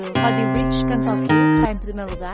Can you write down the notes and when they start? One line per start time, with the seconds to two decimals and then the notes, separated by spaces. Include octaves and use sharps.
0.15 C3
1.29 D#3